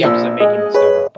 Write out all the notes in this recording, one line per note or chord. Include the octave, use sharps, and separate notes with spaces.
A#1 F3 E6
G#3 D#5 G#5
G#4 B4 C#5